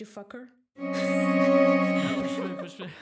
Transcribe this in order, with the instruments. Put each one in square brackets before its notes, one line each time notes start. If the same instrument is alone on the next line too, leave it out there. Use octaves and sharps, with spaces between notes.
[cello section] F#3 C4 C#4 C#5 D#5